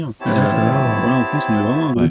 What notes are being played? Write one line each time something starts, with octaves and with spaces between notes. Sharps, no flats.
B3 C4 E4 G4 C#5 A5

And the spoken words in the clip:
hein. D'accord. voilà, en France on a vraiment un gros Ouais.